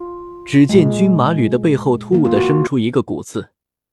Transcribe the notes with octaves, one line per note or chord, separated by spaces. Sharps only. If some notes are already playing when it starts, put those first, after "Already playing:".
Already playing: F4
A#2 G#3
D#3 A#3
F4
F#4